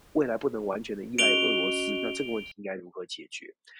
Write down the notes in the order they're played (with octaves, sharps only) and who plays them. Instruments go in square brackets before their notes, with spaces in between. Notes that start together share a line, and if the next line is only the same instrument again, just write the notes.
[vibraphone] C#4 F#4 D#5 [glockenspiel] D7 F7 G7